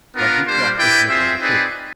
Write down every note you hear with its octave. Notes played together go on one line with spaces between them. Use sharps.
B3 D4 F4 A#4
G3 A#3 D4 G4 C5
E4 G4 B4 D5 G5
C4 F4 G#4 C5 E5
C4 D#4 G#4 B4 D5